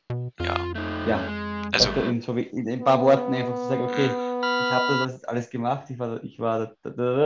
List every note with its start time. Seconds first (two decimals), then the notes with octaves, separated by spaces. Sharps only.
0.10 B2
0.40 F2 F4
0.75 A3 D#4
1.15 D3 A3 C#4
1.27 G#3
1.80 G#1 G3 A3
2.80 B3
4.43 B5 F6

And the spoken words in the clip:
Ja, ja, also, du, in, so wie, in ein paar Worten einfach zu sagen, okay, ich habe das alles gemacht, ich war, ich war, ich